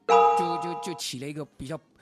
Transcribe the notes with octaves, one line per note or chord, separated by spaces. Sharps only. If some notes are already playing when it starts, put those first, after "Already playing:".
A#4 F5 G#5 B5 D#6